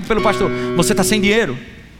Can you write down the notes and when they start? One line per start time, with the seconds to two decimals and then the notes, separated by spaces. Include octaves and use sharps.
0.18 B2 F#4 C#6